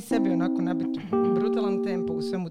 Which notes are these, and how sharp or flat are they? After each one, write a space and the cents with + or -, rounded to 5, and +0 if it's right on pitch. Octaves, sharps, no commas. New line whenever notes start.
C4 +10 E4 -40
A#3 +0 G4 +0